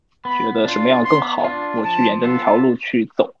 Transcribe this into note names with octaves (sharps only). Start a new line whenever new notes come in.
B3 B5
D4 F4
B3 C6
D4 F4
F3 A5
B3 F4 A4